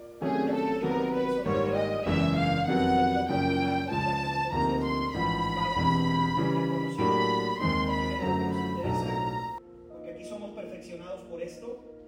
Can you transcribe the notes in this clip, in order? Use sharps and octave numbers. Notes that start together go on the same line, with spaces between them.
C3 D#3 F#3 A3 C#4 G#4
A4
C3 D#3 F#3 B3 A#4
B4
G#2 D#3 G3 A#3 C#5
D#5
F#1 E2 C#3 E3 G#3 E5
F5
F2 C3 D#3 F#3 B3 F#5
F#2 C#3 F3 A#3 G5
C#2 C#3 F3 G#3 A5
D2 C3 F3 A#3 D#4 A#5
C6
A1 G#2 F3 B5
E1 E2 C3
C#3 E3 G3
A2 F#3 A#3 D4 G4 B5
D#2 D#3 G#3 C4 D#4 C6
B5
F#2 D3 F#3 A3 A#5
B5
B1 A2 F#3 A3 D4 A#5